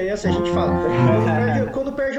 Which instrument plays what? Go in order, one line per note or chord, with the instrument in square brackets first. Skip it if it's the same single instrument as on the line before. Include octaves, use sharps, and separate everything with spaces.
[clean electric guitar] F2 [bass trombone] F3
[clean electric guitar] F2
F2
B2
A2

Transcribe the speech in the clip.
aí, assim a gente fala. Quando perde, quando perde